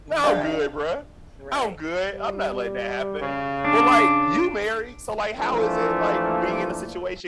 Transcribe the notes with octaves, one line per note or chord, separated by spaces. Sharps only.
D4 D#5 F5
G3
C#3
D4
E3 F3 A3 A#3 D4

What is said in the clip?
No, right. I'm good, bro. Right. I'm good. I'm not letting that happen. But like you married, so like how is it like being in a situation?